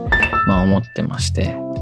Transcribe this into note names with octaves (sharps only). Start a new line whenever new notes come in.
A6
E7
E6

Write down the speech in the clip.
まあ思ってまして。